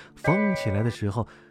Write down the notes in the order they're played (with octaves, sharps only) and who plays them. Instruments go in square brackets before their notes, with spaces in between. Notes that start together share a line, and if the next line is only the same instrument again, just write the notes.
[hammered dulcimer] G4 B4 [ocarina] C#5 [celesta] D#5 C#7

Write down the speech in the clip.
疯起来的时候，